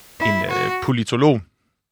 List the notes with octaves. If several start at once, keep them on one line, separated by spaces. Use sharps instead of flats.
E4
F#4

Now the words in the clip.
en øh, politolog,